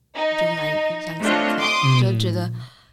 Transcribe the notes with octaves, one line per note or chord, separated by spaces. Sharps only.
D#4
A3 C4 D4 F4 C#5 D#5
C6 D6 D#6